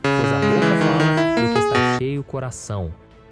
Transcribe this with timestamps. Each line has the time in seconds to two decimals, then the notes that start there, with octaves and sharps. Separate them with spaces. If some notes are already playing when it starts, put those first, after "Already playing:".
0.04 C#3
0.24 C#3
0.42 G#3
0.62 E3
0.81 D#3
1.00 D#3
1.17 E4
1.37 A#3
1.56 G#4
1.75 B2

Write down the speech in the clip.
Pois a boca fala do que está cheio o coração.